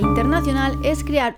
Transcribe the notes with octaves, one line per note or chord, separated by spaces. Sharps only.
C2 C#3 D4 D6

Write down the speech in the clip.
internacional es crear